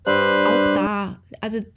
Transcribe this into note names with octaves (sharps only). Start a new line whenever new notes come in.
G2 B4 C5 F#6